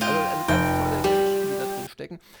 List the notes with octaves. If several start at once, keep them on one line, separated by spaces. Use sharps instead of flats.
F4 D#5 G5
F1 G5
G3 G4